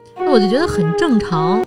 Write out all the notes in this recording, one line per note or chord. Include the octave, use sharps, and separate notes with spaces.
F#4
G#4
F#4